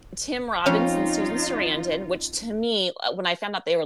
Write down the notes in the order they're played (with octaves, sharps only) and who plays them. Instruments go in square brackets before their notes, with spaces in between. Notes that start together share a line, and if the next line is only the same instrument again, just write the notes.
[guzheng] F2 C#4 [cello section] D#4 F4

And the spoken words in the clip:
Tim Robbins and Susan Sarandon, which to me, uh, when I found out they were